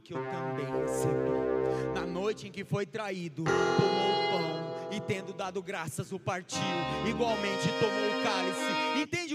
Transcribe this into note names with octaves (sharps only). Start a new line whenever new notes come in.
C3
C2
F2 C3 E3 G#4 A#4
C#3 C4 D#4
D2
C4 A#4 D#5
D#4 A#4